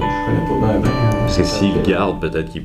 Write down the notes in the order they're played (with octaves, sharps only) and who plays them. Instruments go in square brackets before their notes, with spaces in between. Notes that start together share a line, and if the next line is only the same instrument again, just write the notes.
[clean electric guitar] D4 B4 [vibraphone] A5
[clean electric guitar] D3 F#3 G3 [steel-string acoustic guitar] D5